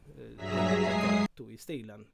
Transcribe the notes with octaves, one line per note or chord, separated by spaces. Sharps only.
G2 F#3 G#4 E5 A#5 B6
G#3 G#5 D#6 C7